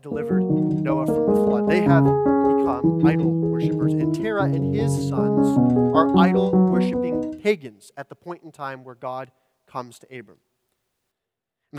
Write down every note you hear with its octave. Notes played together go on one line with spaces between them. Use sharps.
A#3
F#3
D#3
D#3
D#4
A#3
G#3
G#3
G#3
C#3
G#4
C#4
G#4
G#4
E3
E3
E3
G#4
D#3
D#3
E4
E4
C#3
F#2
C#3
C#3
G#3
C#4
B2
G#4
C#4
F#3
B4
F#3
B3
B3
D#4